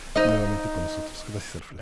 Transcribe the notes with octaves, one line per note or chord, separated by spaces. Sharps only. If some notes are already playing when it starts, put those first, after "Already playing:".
D#4 D#5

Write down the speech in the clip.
nuevamente con nosotros. Gracias, Alfredo.